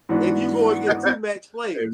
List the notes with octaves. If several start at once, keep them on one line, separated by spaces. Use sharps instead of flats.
G#2 E3 B3 D4 F#4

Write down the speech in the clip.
if you go and get two max players.